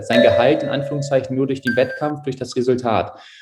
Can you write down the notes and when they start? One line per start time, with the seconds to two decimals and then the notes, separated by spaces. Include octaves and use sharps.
0.13 C#5 D5 E5
1.67 G6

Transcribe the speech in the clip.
sein Gehalt in Anführungszeichen nur durch den Wettkampf, durch das Resultat.